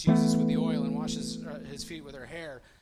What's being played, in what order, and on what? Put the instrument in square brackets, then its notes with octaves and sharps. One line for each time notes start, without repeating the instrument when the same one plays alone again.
[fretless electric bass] E3 A3 B3